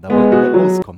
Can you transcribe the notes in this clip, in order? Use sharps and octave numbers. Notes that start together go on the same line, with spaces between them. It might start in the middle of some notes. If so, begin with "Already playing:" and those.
G#3 B3
F#4
F#3